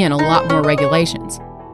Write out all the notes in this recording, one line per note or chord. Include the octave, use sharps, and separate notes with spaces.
D#4
C5
C#4
D#5
C#5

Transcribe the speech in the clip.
in a lot more regulations.